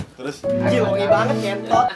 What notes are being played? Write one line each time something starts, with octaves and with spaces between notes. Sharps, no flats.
A2 F#3 B3 C#5
D5
D5
B2 A3 E4 A4 D5 E5
F#5